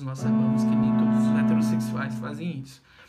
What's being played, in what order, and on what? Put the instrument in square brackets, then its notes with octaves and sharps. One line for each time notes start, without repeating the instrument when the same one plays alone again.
[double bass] B2 A3